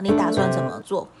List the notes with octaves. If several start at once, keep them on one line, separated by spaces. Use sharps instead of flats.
A3 D4
C3